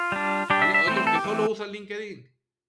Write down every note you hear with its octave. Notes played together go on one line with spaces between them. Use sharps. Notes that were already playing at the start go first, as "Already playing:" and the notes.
Already playing: F4
G3 D4
G3 D4 G4
E5
E5
E3 A3 C4 C5
C5
A4
G4
E3 A3 C4